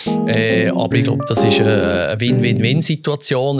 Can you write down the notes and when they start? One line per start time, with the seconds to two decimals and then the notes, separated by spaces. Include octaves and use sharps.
0.06 E3 G#3 A#3 G#4
0.50 F3 F#3 C4
0.91 A#2 C#3
1.20 D5
1.37 G3 G#3 C#4 F4 G4 G#4
2.27 B2 D3 G3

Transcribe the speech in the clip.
Äh, aber ich glaube, das ist eine Win-Win-Win-Situation.